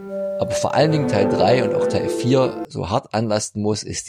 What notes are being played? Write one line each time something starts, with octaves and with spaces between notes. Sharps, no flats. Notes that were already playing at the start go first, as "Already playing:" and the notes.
Already playing: G3
D5
A2 A3 C5
B2 B3
B2 B3
A4 D5
G4 C5
F4
G3 G4 C5
B4
A3 A4 B4
E4
F4
E4
F4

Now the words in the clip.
aber vor allen Dingen Teil drei und auch Teil vier so hart anlasten muss, ist